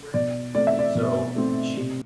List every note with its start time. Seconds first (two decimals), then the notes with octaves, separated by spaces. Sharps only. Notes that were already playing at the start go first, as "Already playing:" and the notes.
0.14 B2 D5
0.55 A3 C4 D5
0.67 E5
0.79 D5
0.95 B2
1.36 A3 C4
1.77 C3